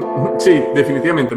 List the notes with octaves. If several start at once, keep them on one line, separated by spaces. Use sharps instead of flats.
F3 A3 B3 D6